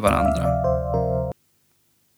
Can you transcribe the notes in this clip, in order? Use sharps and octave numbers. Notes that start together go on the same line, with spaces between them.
D2 D5
F5
E5
C3 F3
D5
D2 C5
C3 F3 A#4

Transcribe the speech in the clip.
varandra.